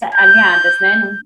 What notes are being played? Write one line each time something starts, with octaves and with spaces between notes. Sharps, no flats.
G6